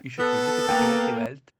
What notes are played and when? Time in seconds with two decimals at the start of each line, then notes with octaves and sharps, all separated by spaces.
0.19 B3 A4
0.69 A#3 B3 G5 A6